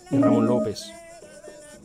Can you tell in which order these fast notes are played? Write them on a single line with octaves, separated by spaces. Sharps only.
C#4 D4 D#5 A3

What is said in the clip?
y Ramón López.